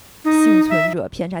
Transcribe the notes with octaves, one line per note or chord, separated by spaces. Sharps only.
D#4
E5